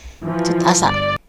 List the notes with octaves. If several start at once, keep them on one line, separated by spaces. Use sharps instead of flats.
E3 F3
G1 D5